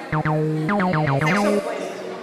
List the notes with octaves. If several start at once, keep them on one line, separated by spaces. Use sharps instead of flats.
D#3
D#3
G#3
F#3
D#3
C#3
D#3
F#3
G#3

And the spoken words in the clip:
Sexo opuesto.